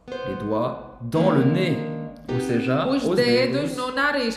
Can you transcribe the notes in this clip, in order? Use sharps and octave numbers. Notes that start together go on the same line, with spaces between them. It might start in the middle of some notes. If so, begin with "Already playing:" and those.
B3 C5
D#3 G#3 A#3 C#4 D4
B3 C4 D#4 G4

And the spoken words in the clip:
les doigts dans le nez. Ou seja, Os, dedos, no nariz.